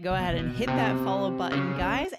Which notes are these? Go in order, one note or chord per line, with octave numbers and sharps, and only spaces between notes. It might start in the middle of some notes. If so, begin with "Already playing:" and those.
C3
B2
C3
B2
C3
C#3
D#3